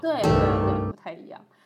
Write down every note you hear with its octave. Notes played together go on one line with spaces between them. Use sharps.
C2 G2 D#3 A3 G4